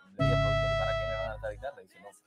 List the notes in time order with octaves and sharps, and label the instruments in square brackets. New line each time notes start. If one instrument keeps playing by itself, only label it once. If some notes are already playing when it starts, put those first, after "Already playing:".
[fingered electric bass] G#1 C#3 C#4 [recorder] E5